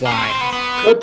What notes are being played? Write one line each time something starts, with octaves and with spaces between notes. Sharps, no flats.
A#3
C#4
C4
C#4
C4
B3
B3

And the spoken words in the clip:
Lions could